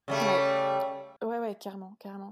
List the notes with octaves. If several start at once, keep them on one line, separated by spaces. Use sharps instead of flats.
C#3 G3 A3